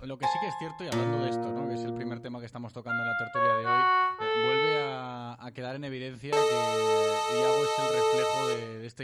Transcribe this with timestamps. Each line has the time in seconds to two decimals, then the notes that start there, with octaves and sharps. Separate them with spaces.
0.23 C5 G#5 A5
0.92 A#2
2.89 F5
3.35 C#5
3.66 F#4
4.20 A4
6.33 A4 D#5